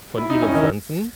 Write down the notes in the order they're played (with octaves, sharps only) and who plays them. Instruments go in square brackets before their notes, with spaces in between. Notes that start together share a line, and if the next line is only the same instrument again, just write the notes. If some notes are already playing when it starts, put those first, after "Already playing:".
[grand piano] E4
D#4
C#4
D#3 D#4